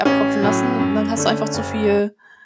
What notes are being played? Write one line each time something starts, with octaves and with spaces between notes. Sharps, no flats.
A1 C#4
A2 F#3
F#2
D3 A3
F#1